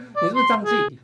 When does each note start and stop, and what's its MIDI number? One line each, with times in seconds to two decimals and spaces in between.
0.16 0.28 74
0.35 0.54 84
0.64 0.85 68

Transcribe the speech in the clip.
你是不是胀气？